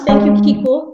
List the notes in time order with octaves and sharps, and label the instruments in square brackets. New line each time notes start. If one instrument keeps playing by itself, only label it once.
[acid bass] G#3